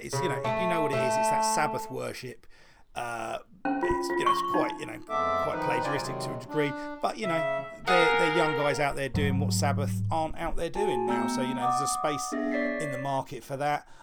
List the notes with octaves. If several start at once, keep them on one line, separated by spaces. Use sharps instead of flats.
C#3
A3
A3
C#4
F4
F4
C#6
D#4
F2 G#3 B3 A4 E5 D6
D#3 F3 D#4 B4
D#4 F4 C5 D5 G5 G#5
C3 D#3 F#3 G#3
D4
C#3 E5
G#4 A#4 F5 F#5
G#2 F#3
F#4 G#4 G#5 A5
A3 B3 G5 A#5 E6 G6
D#5 F#5 D6 D#6
B3 D4 G#4 E5 A#6
C#5 D5 A6 B6 C7